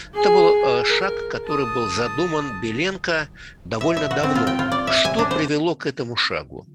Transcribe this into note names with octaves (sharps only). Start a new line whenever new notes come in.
G#4 G#5
A#4
A5 D#6
E5
E5
F#4
C4
F4
G5
F4
D5
E5
G#5
D4
C5